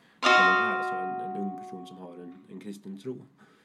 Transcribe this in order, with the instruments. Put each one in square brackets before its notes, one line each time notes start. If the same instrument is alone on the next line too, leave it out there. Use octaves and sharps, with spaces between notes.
[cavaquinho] F#4 D#5 F5 C6